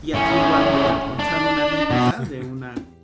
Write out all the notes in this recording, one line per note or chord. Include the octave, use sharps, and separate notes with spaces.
A2 C#4
D4
B2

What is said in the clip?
Y aquí igual voy a contar una anécdota de una